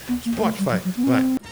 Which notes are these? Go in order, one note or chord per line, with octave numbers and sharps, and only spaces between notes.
B3
A#3
A3
G3
F#3
F#3
B3
C#4
C4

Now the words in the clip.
Spotify. Vai.